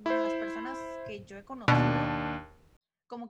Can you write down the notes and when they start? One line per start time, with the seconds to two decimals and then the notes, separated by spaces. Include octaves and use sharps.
0.06 E4 C5
1.68 D#2 B2 D4